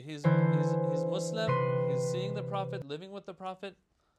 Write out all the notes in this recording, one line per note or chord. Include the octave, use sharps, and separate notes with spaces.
D3 E3 C5 G#5
C3 B4 C6 D#7